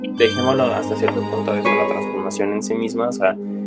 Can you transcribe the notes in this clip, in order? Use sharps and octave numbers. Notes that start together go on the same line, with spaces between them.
G2 D6 G6
G#2 G#3 A#5
G#4 B4 C#5